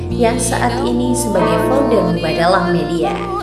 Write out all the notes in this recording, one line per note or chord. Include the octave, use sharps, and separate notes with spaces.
A3 D#4